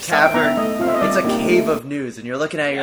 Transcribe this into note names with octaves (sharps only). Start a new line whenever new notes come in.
G3 E5
G5
B3 D#4 A#5
E5
A3 D#5
C4 F4 F5
E5
D#5
G3 D5
A#3 D#4 G4
A3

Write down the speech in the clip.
somewhere. It's a cave of news, and you're looking at it, Yeah.